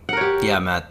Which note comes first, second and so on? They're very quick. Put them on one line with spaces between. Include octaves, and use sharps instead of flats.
F#5 A#4 C#5 G4